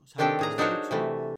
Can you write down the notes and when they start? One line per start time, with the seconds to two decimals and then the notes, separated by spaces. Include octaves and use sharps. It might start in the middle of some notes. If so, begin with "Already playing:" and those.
0.18 D#3 C4 D4 G4 A4 G5
0.39 A2 G#4 A#5
0.58 D4 D#4 F#4 A#4 C5 C#5
0.91 C3 E3 A3